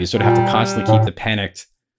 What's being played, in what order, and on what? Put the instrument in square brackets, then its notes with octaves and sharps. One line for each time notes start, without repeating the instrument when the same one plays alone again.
[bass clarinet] A#2 [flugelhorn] G3
[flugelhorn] G3
[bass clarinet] A2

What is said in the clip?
You sort of have to constantly keep the panicked